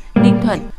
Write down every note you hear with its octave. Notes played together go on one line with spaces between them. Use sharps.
A#2 G3 A#3